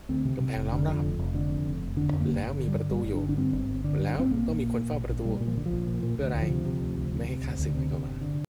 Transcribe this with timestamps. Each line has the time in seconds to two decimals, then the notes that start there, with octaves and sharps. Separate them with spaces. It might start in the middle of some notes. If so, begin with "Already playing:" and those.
0.09 D2 C4
0.25 C3
0.40 C3
0.56 F1
0.72 D3
0.87 F2
1.03 F1
1.19 F1
1.34 D3
1.50 F2
1.65 F1
1.81 F1
1.97 D3 D4
2.13 F2
2.20 A#3
2.28 F1
2.43 G1
2.59 D3
2.67 G3
2.75 G2
2.91 G1 G3
3.06 G1
3.14 D4
3.22 D3
3.29 D4
3.37 G2 C4
3.53 G1
3.69 G1
3.84 D3
4.00 G2
4.15 G1 C4
4.31 A#1 A#3
4.47 A#1
4.62 A#2
4.78 A#2
4.93 A#1
5.09 A#1
5.19 A#3
5.24 A#2 G3
5.40 A#2
5.48 F3
5.56 A#1 D3
5.66 F3
5.72 A#1
5.87 A#2
6.03 A#2
6.19 D2
6.34 D2
6.42 F3
6.50 C3
6.65 C3
6.81 D2
6.97 D2
7.12 C3
7.28 C3
7.43 D2
7.59 D2 D3
7.75 C3
7.91 C3
8.06 G1
8.21 D3